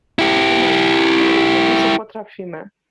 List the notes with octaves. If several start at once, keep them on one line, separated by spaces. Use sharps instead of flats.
E4 G4